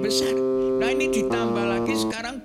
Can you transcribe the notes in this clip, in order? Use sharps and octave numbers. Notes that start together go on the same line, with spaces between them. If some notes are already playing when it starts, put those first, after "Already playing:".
Already playing: C3
A#2
A2